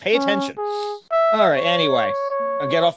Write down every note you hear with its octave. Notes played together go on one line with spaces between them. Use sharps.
C#4
G#4
E5
C#5
C#5